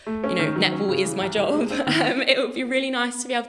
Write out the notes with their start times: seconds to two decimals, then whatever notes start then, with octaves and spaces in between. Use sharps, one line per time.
0.07 A3
0.24 C#4
0.39 D#3
0.56 F#3
0.72 C#4
0.89 C#3
1.05 E3
1.21 C2
1.37 C3
1.54 G#3
1.70 C4
1.87 D#3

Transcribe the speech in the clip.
you know, netball is my job, um, it would be really nice to be able